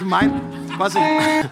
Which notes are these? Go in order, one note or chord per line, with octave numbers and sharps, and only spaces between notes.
E2 C#4
D#4 A5